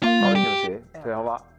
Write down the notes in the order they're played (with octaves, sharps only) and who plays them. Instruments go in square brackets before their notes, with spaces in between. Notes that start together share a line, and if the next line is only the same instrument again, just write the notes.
[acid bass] A#3 [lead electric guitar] F4
[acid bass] G#3
G3
[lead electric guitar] G4